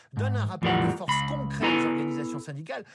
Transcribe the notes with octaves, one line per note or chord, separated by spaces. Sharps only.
G#2
E2 A2 F3 G3 A#4 F#5
C#2 B5
B3 E4 A4 B4 G#5 A#5